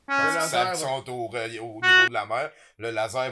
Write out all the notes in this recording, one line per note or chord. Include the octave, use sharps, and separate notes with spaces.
C#4
F#4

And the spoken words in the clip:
parce qu'ils laser savent qu'ils va- sont au, au niveau de la mer, le laser